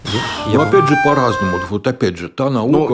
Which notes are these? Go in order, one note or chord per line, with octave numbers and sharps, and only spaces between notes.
A#5
D4
F5
G4
G5
C5
C5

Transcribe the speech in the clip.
Я, ну, я опять же, по-разному. Вот опять же, та наука...